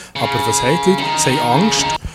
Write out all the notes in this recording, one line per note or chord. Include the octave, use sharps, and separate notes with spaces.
C#3
D#3
D#3
C#3
D#3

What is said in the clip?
Aber was haben die Leute? Sie haben Angst.